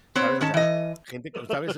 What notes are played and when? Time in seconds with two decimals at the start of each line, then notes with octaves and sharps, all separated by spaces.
0.15 B3 C4 C5 C#5
0.41 D#3 C#4 A5
0.54 E3 D#5